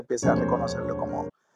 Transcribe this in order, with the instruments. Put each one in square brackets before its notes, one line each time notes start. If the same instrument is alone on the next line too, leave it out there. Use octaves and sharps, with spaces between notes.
[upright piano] E1 D2 C3 F3 A#3 [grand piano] C#5
[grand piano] C5
C#5
C#5
C#5
A#4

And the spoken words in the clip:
empiece a reconocerlo como,